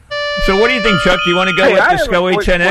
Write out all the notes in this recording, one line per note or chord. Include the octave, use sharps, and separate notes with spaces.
D5
D7
D#6 F6 F#7
D#7 G7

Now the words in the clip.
So what do you think, Chuck? Do you want to go Hey, with I the SCOE 10X?